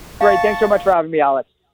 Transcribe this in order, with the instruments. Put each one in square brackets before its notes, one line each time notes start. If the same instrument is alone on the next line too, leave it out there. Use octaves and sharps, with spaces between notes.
[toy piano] F5 [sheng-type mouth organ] A5 C#6